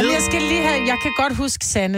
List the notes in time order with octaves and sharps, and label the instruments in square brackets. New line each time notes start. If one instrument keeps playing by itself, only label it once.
[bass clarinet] C2 [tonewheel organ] A#5 C6 D#6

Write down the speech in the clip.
Jamen, jeg skal lige have... Jeg kan godt huske Sanne.